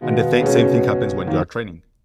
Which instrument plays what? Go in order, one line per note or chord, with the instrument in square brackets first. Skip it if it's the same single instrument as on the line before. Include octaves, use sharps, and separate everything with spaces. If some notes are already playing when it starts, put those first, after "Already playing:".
Already playing: [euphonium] B2 [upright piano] D#3 G#3 B3 F4
[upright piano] C#3 G#3 C#4 F#4
D#3 A#3